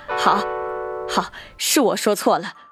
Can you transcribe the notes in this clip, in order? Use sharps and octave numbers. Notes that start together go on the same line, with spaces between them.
F#4 A4 B4 D5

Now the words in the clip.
好，好，是我说错了，